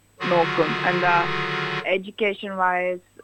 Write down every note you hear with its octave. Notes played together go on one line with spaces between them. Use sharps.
D3 D#3 F#3 F4 F#4 G#4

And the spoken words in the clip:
നോക്കും. എന്താ എഡ്യൂക്കേഷൻ വൈസ്